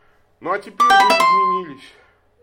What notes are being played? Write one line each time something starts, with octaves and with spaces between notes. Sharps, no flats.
D6
G5
B5
E5
C6